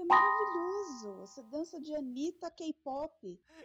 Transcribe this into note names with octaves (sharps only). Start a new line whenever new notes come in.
G5 A5 B5 C6 D#6 A#6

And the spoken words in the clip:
É maravilhoso. Você dança de Anitta K-pop.